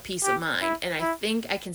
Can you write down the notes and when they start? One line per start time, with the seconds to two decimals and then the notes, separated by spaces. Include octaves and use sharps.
0.23 G4
0.62 E4
1.01 E4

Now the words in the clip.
peace of mind. And i think i can